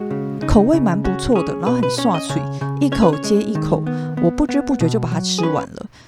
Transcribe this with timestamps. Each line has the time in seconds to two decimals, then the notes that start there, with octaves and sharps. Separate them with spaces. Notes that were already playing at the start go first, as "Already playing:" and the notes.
Already playing: G#3 F#4
0.10 C#3
0.42 C#3 D#4
0.73 C#3
1.04 C#4 F#4
1.35 C#4 G#4
1.67 B2 B4
1.83 B4
1.98 C#4 C#5
2.14 D#5
2.29 C#3 C#5
2.61 C#3
2.92 C#4 C#5
3.02 B4
3.13 C#5
3.24 G#3
3.55 D#3
3.86 B3
4.17 B3
4.49 B3
4.81 B2
5.12 F#3
5.38 G#4
5.43 C#4 B4